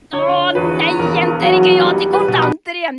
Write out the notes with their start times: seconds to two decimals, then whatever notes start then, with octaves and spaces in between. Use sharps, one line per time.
0.13 D3 C#5
0.55 E2 B4
0.99 E1 A#4
1.42 F#3 F#4
1.85 G3
2.13 B4
2.28 B2